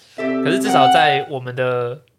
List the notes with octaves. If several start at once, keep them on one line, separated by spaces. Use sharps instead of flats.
C3 G4 A4 E5
A#4 F#5 G5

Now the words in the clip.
可是至少在我们的